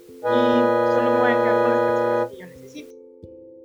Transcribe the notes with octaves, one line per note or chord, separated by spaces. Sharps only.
A#2 B4 D#5 G#5